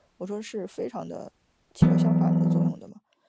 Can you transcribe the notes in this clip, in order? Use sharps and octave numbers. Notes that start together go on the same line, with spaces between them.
E3 F#3 B3